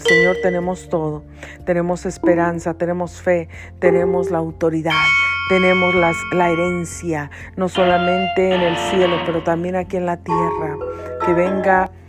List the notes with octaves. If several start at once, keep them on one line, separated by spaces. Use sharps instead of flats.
A#4 B6
E4
G4 G#5 C7
C#6 F6 C#7 D7 G7
F#3 F4
F5
F4 A4 D5 A5
F3 G3 B3 D#4 C5 C#5
E4 F#4 G#4 A5 C#6
B4
D#5
D#4 F4 D#5 A5 D#6 E6
D4 F#4 G4 D5 D#5
G5 G#5